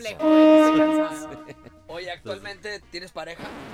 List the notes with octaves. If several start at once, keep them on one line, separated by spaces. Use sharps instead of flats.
D#4